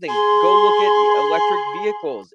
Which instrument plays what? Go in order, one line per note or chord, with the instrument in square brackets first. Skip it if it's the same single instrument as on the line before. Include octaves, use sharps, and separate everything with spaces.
[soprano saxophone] G#4 [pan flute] C6